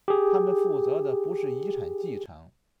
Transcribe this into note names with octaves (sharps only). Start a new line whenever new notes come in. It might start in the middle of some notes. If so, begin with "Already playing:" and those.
G4 G#4